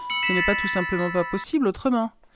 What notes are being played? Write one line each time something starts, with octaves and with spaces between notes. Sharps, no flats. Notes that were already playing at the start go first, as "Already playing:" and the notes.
Already playing: B5
E6 C#7 F#7
B6 E7
E6
A6 C#7
B5
B5 A6
E6
E6
B5